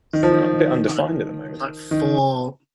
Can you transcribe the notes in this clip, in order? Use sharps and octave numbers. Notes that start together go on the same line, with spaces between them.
D#3
F3
D#3
D#3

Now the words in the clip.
It's not a bit undefined at the moment. like four